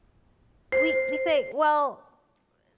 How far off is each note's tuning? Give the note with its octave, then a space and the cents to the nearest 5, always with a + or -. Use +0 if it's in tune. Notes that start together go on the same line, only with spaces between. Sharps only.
C5 +0